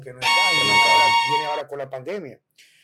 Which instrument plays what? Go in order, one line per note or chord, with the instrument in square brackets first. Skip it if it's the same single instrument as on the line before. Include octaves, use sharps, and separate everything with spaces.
[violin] A#5 C#6